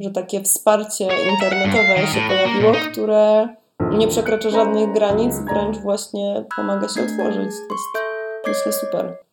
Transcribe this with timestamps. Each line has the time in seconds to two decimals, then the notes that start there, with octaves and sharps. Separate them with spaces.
1.10 C#5
1.29 A#5
1.41 E5
1.53 F#5
1.65 G2
1.76 F5
1.96 D#3
2.14 A2
2.29 F#4
2.45 A#3
2.60 A#2
2.73 D#4
3.80 A#1 E2 D3 D#3 F3
4.26 F#6 C#7 D7
4.51 C#4 E4 B4 C5 D#5 A#5
5.10 C#2 C#3 F#3
5.47 D2 D5 A#5 G#6
6.51 B5 E6 F#6 G#6
6.95 A3 D4 G#6 C7
7.19 G#4 A5 G#6
7.70 C6 C#6
7.94 A4 E5 G6
8.44 C#5 D#5 D6 G#6 C7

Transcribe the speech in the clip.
że takie wsparcie internetowe się pojawiło, które nie przekracza żadnych granic, wręcz właśnie pomaga się otworzyć. To jest, myślę, super.